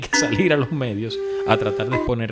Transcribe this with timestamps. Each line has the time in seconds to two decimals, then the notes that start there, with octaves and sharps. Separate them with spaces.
0.13 C#4 D4 B4
1.07 G4
1.92 D#4 F4 D#5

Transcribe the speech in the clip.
que salir a los medios a tratar de exponer